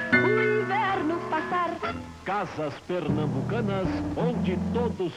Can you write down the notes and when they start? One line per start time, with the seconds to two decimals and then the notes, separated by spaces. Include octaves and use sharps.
0.12 B2 F#6 A6 C7
3.08 E1 B2 D#3 G3
3.85 G#1 F2 D#3 D4
4.20 E3 F3
4.33 F2 F3 G3 A3